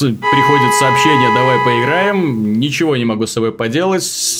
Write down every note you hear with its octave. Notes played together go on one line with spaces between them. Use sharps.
G#4 B5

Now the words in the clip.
приходит сообщение «давай поиграем», ничего не могу с собой поделать,